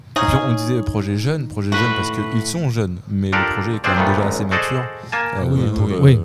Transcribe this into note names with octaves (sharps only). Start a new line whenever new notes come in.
C#4 D#4 G#4
A2 F#4 B4
D4 F4 G4 A4 A#4 D5
C4 D4 F4 G#4 C5 D5
A#2 F3 G3 A3 B3
G#1 F#2
F#4 G#4 A4 C5 D5 D#5
A#3 G#5 A5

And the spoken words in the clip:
Et puis on, on disait projet jeune, projet jeune parce qu'ils sont jeunes, mais le projet est quand même déjà assez mature euh, Oui, pour, oui, le, oui.